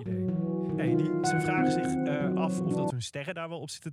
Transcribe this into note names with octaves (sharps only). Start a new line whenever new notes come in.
F#3
E3
D#3
F4
F#5
D#3
C4
F#3
E3
D4